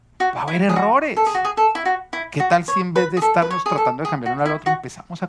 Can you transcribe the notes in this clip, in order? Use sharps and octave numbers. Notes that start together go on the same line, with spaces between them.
F#4
E4
G#4
F#4
A4
G#4
F#4
G#4
A4
E4
F#4
E4
F#4
C#5
B4
G#4
A4
B4
C#5
G#4
A4
G#4
F#4
E4
F#4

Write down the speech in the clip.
va a haber errores. ¿Qué tal si en vez de estarnos tratando de cambiar uno al otro, empezamos a